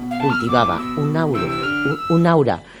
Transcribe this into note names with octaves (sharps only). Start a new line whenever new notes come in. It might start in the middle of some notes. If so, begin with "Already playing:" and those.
Already playing: B2
F5
A5
F6
E6
B2 D6
G#2
A2
B2 E6
C3 E3 E6
E6
C3
D3 F6
E6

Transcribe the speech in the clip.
cultivaba un, auro, un aura